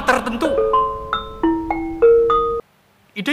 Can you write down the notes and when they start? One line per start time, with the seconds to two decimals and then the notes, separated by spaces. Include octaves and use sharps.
0.45 C#5
0.58 A4
0.73 C6
1.13 E6
1.43 E4
1.71 G5
2.02 A#4
2.30 D#6